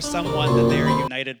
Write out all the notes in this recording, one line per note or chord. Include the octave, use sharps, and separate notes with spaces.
D4
C2 A#4 D6
F#2 A#2 A4 C#5 C6
D#2 D#3 D5 G5 D#6
A4 C5 G5 B5